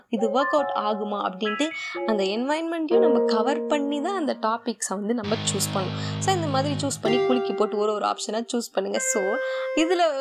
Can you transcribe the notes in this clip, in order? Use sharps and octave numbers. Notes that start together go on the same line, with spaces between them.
C5 C#5 G5
C6 D6 A6
C#5 F#5 G#5 E6
E6 G#6 B6 D#7 F7 F#7
C#7
F4 C#5 G#5
A#3 C5 D#5
G#2 D#3
G4 F5
C5